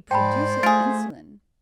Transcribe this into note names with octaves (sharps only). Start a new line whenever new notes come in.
G#2 C5 D5 G5 A5 B5
A3 F4 G#4 A6 D7